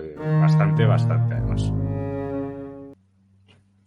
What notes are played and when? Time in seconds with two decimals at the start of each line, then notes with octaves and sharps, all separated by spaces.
0.18 D#3
0.73 A#2
1.35 G#1
1.73 C#3